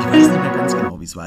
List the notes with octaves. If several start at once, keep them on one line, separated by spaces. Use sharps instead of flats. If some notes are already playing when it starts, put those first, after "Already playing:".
Already playing: A#2 F#3 B3 F#4 C#5
D#4